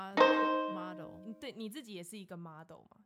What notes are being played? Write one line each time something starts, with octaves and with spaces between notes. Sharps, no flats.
D#4 C5